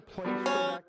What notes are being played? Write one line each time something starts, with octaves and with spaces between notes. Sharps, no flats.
G3 B3 F#4 B4
C#4